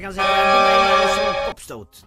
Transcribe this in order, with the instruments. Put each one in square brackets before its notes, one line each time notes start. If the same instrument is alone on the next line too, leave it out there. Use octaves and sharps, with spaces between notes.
[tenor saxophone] G3 [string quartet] C#5 D#5 G#5 [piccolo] D6